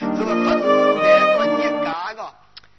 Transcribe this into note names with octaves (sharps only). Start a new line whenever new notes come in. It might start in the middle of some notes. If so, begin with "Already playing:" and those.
Already playing: D#3 G3 A#3 D4
F3 A#3 D4 D#5
D#3 G#3 C4 D5
G3 C4 D#5
D#3 A#3 D4 D5